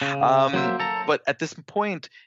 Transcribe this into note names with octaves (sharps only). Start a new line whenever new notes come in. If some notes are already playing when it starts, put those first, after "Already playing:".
C#3
F#3 A#3 C5 E5
A4 A#5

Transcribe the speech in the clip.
Um, but at this point